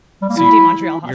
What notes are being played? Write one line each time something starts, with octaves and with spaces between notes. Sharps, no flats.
G3
A#3
E4